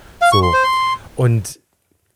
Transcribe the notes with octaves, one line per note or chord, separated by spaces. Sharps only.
F5
C#6
C6
C5
C6